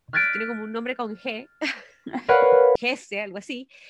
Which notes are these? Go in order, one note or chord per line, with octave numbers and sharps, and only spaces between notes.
F6 F#6 G#6 A6 B6 D7
A#4 B4 C#5 F5 F#5 B5